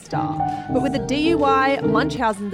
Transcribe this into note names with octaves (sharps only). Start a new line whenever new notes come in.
G2 D#3 G5
F#5
C2 C3 D#3
A#4
F#2 D3 A4
A#4
A4
D2 C3 D#3 A#4